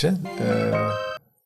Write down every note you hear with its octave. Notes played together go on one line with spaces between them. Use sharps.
G3 F4 C7
E5 E6 C#7
E3 C5 D#5 C#7
E6 G6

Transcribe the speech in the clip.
Hè?